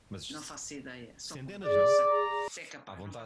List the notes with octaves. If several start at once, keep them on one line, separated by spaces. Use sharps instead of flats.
G#4 D5
A#5